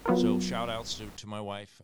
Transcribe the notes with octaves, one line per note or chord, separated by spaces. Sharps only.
F#3 B3 F4 A#4